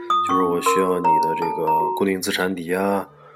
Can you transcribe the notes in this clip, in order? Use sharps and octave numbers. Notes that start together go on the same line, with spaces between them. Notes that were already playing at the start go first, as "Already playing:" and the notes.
Already playing: F4
D#6
C#4 C#6
A#4 C6
C#5 A#5
A4 A5
A#5
F#4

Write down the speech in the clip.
就是我需要你的这个固定资产抵押，